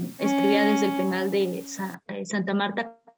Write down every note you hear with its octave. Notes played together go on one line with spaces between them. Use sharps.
C#4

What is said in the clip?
escribía desde el penal de eh, Santa Marta